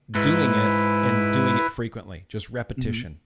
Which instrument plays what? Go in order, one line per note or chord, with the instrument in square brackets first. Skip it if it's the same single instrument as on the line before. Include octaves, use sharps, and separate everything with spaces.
[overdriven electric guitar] G#2 [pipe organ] E4 B4